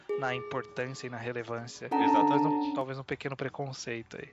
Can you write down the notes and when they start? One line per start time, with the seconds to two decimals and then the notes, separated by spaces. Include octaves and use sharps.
0.09 G#4
1.91 C#4 D4 A4 F#5 A5 A#5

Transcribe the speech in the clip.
na importância e na relevância. Exatamente. Talvez um, talvez um pequeno preconceito aí.